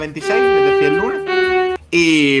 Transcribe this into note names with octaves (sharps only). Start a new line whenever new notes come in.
G4
F#4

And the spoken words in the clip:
26, es decir, el lunes, y